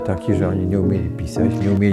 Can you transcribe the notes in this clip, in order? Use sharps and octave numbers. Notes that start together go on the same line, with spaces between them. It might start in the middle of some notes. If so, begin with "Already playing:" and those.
Already playing: A#3 E4 B4
C#3 E3 G#3 D#4 F#4
A#2 G#3 C#4
A#2 A#3 D#4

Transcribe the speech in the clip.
taki, że oni nie umieli pisać, nie umieli